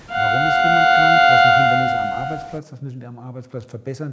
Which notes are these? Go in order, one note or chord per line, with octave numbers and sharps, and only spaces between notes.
F5 F#5